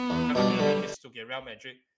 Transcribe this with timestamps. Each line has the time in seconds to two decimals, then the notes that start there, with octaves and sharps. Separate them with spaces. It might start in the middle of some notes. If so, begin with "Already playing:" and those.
Already playing: B3
0.10 E2
0.35 B2 G3 D4
0.50 F#3
0.59 D3 G3